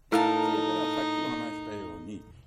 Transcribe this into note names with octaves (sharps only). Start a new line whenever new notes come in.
A2 D#4 A#4 F5 A5